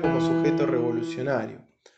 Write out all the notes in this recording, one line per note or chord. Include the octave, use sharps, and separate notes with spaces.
E3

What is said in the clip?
como sujeto revolucionario.